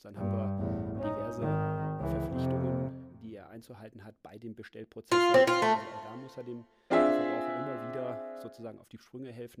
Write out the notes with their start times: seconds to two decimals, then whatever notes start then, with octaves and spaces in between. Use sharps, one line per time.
0.16 G2
0.58 A1 E2
0.98 C#4 D#4
1.38 G#1 D#3
1.99 C#2 E3
2.32 F2 C3
5.12 F4
5.34 C4
5.47 F4
5.62 A3
6.90 C4 D4 F4 G#4 E5